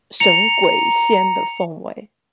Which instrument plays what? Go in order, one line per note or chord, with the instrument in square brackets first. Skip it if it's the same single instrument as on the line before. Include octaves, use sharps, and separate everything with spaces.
[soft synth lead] A#5 [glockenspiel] C#7 F7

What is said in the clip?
神鬼仙的氛围，